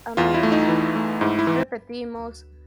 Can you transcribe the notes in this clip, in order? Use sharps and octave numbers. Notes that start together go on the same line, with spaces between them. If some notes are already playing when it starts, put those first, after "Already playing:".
E2 F4
E4
A3
D#4
E3
A3
G#2 E4
E4
E3